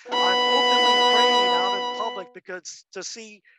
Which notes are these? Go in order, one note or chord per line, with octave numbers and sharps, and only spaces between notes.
B3 B5